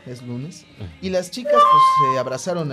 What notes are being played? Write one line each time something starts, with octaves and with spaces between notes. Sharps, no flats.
D5
D6
C6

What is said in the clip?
es lunes. Y las chicas pues se abrazaron